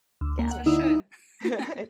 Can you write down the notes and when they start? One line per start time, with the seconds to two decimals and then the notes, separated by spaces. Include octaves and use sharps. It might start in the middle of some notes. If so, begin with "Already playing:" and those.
0.21 D2
0.39 A#3
0.51 F#5
0.66 D3 D#4 E4